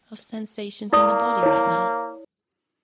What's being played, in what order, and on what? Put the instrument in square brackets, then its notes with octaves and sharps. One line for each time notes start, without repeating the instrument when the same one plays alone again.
[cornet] A#3 [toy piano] E4 D5 D#6
[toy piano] E4 C#5